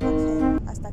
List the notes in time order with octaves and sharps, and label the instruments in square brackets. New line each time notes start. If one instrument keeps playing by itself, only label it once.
[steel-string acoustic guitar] D#3 [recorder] C4
[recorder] C4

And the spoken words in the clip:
Mannheim, hasta